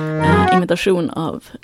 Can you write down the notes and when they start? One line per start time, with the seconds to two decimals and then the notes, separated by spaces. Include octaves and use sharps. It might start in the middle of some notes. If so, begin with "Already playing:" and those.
Already playing: D#3
0.20 F#2 A#4
0.32 G#4
0.45 F#4